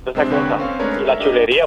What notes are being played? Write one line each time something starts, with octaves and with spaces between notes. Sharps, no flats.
C3 G#3 C4 D4
D#2 D3 B4 C#5 G5 C#6
C4 C#4 F5
G#3 A3 D4 A#4 B4 C#5
A4 A#4 E5
D4 G4 D#5 D#7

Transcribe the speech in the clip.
todas esas cosas, y la chulería,